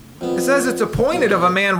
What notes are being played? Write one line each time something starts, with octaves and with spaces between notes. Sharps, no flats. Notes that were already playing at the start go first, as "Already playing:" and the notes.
F2 B3
B1 B2 A#5